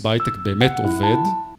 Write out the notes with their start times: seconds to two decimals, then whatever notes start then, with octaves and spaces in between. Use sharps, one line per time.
0.20 E6
0.61 F#5
0.85 E4
1.03 A5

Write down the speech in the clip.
בהייטק באמת עובד,